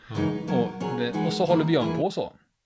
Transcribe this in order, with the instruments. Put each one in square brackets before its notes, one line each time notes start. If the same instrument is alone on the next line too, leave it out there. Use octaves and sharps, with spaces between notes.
[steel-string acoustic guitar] F#2 C#3 E3 G#3 D#4
B2 F#3 A#3
A#2 F#3 C#4 G#4 C#5
E3 G#3 D#4 F#4
G#2 D#3 A#3 E4
E3 A#3 E4 G#4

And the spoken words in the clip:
Mm. Och, och så håller Björn på så.